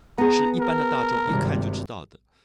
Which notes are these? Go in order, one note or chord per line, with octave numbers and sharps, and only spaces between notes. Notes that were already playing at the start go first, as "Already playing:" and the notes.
B3 G#4 A#5
A#4
G#1 G2 C3